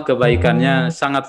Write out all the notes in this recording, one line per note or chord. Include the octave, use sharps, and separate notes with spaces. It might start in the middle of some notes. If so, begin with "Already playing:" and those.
D3
F2
E3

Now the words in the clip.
kebaikannya sangat